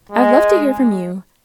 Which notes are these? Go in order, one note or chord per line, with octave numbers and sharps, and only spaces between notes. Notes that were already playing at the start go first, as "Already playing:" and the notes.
G#3